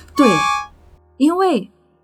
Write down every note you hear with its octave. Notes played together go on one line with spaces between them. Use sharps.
G#5 C#6 D6